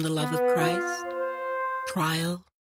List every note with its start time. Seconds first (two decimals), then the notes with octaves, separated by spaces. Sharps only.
0.20 B3
0.59 F4
1.06 C5